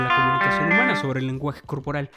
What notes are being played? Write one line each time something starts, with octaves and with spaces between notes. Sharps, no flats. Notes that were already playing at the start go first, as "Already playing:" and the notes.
Already playing: B3
F4
G3
D4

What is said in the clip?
la comunicación humana, sobre el lenguaje corporal.